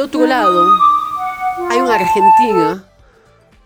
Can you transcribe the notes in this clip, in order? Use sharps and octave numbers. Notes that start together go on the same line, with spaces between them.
D#4
D#6
D6
F#5
F4
A5
A4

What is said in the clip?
otro lado hay una Argentina,